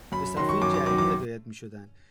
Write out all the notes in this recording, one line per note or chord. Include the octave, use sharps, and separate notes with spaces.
F#2 B5
D#3 F#3 C6
C#6
F#2 D6
D6
D#3 F#3 D6
D6